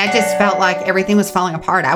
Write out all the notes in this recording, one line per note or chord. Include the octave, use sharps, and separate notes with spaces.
F#3 D4 F#5 G#5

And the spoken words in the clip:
I just felt like everything was falling apart. I